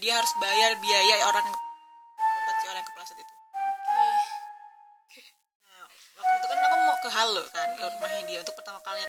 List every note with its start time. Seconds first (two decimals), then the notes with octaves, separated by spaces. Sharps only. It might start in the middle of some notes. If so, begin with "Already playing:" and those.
0.18 A#5
0.52 A5
0.85 A#5
2.20 A5
3.54 G5
3.87 G#5
3.96 A5
4.04 G#5
6.23 F#5
6.50 F5
6.57 F#5
7.57 F5
8.02 D#5
8.92 D#5